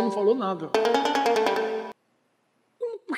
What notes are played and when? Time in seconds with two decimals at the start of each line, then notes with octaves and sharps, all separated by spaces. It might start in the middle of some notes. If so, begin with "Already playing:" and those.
Already playing: G3
0.74 A3
0.85 A#3
0.94 C#4
1.05 D4
1.15 C#4
1.26 A#3
1.36 A3
1.46 G3
1.56 A3